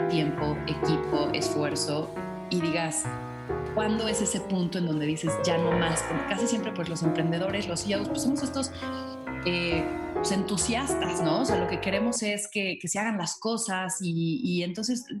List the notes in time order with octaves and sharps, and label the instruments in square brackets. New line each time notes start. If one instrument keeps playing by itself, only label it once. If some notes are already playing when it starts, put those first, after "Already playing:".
Already playing: [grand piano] E3 [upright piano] E4 F4 G4
[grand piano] D2
[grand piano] D#3 [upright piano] F#4 G#4
[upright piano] D#4 F4
[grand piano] G#2
[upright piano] E4 F#4
[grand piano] D#3
F#3
D#4
B2
[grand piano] D#2 [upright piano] F#4 G#4
[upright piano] G#4 A#4
[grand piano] G#3
[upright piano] A#4 C5
[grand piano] G3
A#3
[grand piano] G#2 [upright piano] C#5
[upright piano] C5
B4
A#4 C5
[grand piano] A#1
C#4
[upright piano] A#4 C5
[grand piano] F#3
[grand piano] E3 [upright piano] D#4 F4
[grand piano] G1
[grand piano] C3 [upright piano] D#4
[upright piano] E4
C#4 D#4
[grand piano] F2
C4
C2
[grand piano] E1 [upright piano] D#4 F4
[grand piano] E3 [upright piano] F#4 G#4
[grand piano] D#2
[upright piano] E4 F#4
[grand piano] F3
[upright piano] E4 F#4
[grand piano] G1 [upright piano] G#4 A#4
[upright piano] B4 C#5